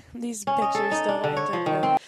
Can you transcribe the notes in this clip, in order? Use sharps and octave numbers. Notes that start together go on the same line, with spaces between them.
C#4
D#5
A4
D#4
D4
D3
C#5
F3
D#3
C4